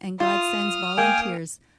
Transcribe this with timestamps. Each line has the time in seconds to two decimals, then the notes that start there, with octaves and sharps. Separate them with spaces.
0.20 F4 D#6 F6
0.98 A#3 G5 G#5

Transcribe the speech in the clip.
And God sends volunteers